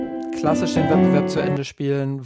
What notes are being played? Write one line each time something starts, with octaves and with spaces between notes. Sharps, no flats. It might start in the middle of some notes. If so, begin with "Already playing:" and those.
Already playing: C4 E4
B3 D4
C4 E4
D3 F#3
D3 F#3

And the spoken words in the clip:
klassisch den Wettbewerb zu Ende spielen?